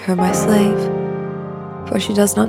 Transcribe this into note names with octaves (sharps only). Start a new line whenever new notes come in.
G#4
D3 F3 G#3 G4
G4
G4